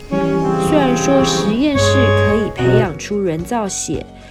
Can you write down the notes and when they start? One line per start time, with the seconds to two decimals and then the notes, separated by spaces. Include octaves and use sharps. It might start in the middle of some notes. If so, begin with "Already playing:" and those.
0.12 E3 G3 C#4
0.43 C#3 C4
1.75 G2 G#3 C#5
2.59 E2 B2 C4 F#4 D#5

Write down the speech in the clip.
虽然说实验室可以培养出人造血，